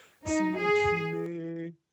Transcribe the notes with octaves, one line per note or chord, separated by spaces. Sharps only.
D#4
G#4